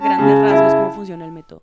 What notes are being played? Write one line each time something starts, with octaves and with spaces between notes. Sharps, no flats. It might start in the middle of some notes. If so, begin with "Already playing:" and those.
Already playing: C#4 A5
C#3
E4